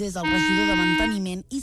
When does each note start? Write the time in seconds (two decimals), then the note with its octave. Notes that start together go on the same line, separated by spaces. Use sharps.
0.23 D#4